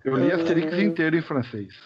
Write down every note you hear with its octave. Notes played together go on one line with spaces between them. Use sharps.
F3
E3
E3
D#3
F3
E3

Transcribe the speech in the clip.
Eu li Asterix inteiro em francês.